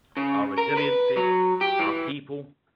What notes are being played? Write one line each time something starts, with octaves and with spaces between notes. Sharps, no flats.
C#3
A#4
B4
F#3
G4
E3